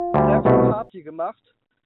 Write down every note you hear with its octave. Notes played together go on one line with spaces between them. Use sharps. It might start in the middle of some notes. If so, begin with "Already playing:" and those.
Already playing: F4
D2 D3 G3
C2 B2 A3